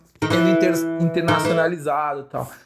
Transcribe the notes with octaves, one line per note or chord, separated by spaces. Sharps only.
D#3
E3
D#3
E3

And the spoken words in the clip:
sendo inter, internacionalizado e tal.